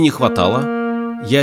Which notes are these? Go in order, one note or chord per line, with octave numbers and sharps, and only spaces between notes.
A#3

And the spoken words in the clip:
не хватало. Я